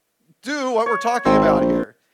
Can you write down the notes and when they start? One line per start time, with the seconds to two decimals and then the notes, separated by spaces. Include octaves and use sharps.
0.86 C#5
1.25 G#1 C4
1.60 A#1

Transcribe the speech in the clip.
do what we're talking about here.